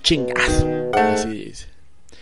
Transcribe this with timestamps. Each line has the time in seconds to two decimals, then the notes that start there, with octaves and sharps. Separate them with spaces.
0.17 B2
0.47 D#3
0.93 G#2 A3 F#5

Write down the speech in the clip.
chingazo. Así dice.